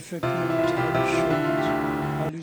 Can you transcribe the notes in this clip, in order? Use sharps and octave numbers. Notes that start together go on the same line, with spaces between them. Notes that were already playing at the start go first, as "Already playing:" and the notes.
C3 F4
F4
E3
E4
C2
F4
C2 G4
C3 G4
E3 F4
D3 E4
F4
A3
G4
D2
D2
D3